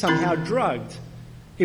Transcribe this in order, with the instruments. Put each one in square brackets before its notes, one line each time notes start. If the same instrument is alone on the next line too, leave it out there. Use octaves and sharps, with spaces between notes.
[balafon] E3 C4 E4 A#4 B5 C6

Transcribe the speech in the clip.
somehow drugged. He